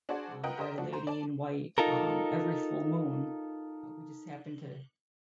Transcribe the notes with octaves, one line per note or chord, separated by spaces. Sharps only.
D4 F#4 G#4 C5 D5
F4 A#4 B4 D#5 F#5 G5
G4 A#4 C5 D#5
F3 D4 F#4
C5 A#5
D5 A5
D#4 F4 A4 A#4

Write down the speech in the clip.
uh, by the lady in white um, every full moon. Uh, we just happened to,